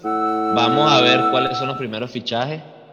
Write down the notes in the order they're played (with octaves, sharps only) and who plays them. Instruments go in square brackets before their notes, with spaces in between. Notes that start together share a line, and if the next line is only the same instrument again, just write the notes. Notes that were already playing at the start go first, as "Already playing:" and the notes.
[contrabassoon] A2 [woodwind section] F#5 E6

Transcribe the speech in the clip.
Vamos a ver cuáles son los primeros fichajes